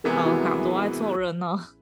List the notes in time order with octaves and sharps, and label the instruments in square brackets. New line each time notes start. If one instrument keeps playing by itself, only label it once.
[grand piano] C3 E3 G#3 B3 [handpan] G#4 A#4
[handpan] E4 F#4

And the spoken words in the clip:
好 好，多爱凑热闹。